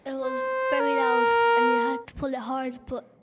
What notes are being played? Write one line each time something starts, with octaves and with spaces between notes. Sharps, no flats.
C5
A#4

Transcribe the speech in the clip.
It was very loud, and you had to pull it hard, but